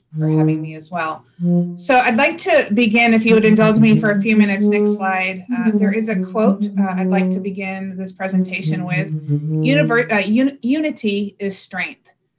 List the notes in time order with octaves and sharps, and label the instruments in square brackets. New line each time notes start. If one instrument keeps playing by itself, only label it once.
[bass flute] D#3
F3
F#3
F3
E3
D3
D#3
G3
G#3
G#3
B3
A#3
A3
G#3
G3
F#3
G3
G#3
G3
F#3
F#3
D#3
E3
D#3
D#3
D3
D#3